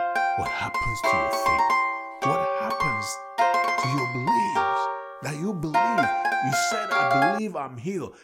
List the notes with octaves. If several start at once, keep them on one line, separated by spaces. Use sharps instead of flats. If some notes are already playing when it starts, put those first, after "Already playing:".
Already playing: F4 C5
G5
C6
C6
E4 G4 C#5 C6
C#6
C6
A#5
C6
G4 C#5
C#6
C6
F4 C5 A#5
C6
C#6
C6
C6
C#6
C6
A#5
G4 A#4 C#5
F4 C5 A#5
F5
G5
G#5
G5
F5
E5
G4 C#5 F5
F5
G#5